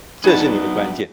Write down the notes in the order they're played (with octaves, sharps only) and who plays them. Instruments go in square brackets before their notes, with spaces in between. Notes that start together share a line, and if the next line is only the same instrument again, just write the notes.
[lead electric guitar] F#3 D4 [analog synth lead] B3 [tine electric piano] D#4 [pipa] G#4 A5